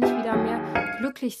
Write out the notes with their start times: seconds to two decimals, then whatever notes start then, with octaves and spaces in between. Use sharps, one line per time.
0.02 B3 F4 G4 E5 G#5
0.32 D#2 F#3 G#4
0.75 F5 F6 G#6 C#7 D#7